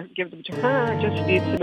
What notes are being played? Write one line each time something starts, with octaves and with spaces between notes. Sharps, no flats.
D3 A4
G2 E3 A#3
D#4
C4 D#4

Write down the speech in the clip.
her, give them to her? I just need some